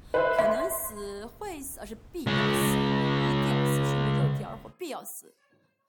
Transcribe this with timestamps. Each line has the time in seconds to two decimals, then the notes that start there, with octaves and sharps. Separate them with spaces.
0.14 B4 C5 E5
0.39 E5 C6
2.27 C#3 G#3